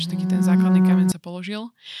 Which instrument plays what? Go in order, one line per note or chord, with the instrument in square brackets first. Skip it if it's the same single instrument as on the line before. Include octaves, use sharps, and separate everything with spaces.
[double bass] F#3